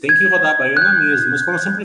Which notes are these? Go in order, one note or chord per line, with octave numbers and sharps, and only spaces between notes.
G#6
F#6
G6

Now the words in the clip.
tem que rodar a baiana mesmo, mas como eu sempre